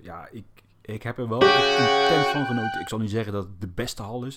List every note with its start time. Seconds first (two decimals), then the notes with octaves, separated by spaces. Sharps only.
1.41 C#3 F#4 G4 G5 F#6